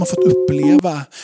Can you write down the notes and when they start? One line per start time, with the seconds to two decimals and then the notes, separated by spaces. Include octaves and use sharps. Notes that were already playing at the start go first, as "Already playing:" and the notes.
Already playing: C5
0.18 F#4
0.63 D4